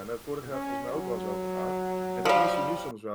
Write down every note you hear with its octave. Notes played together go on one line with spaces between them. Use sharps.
C#4
F#3
F3 G3